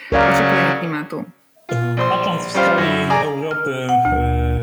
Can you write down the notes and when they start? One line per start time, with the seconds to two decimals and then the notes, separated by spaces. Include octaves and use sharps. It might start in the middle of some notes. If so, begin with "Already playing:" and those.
0.12 C#3 F#3 C#4 A#4 D5 F5
1.69 F4
1.97 A#1 C5 C6
2.54 G3 C#4 F4 C5 F5
2.78 F#2 E4
3.10 G#4 D5 G#5 A#5
3.51 F6
3.89 F#5
4.05 D2